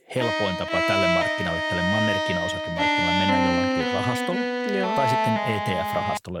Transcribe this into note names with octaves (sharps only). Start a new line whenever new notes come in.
D#4
E4
D#4
D4
C4
B3
B3
A3
G#3